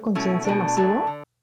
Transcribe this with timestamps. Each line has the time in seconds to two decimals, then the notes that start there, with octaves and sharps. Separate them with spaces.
0.15 B2 F#3 A3 C#4 E4
0.45 B2 A3 D4
0.76 A2 F#3 A3 D4
1.07 D3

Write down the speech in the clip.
conciencia masivo